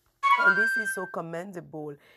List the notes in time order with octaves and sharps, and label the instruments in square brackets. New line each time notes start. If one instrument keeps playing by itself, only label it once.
[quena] C#6
B5
F6
G6